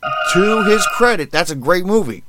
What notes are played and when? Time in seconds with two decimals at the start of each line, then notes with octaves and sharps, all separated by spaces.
0.03 D#5 F5 F#5 D#6 F6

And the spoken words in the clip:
to his credit, that's a great movie.